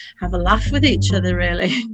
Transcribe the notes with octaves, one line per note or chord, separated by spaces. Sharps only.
G1
G1
G2
G2
F#3
G1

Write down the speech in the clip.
have a laugh with each other, really.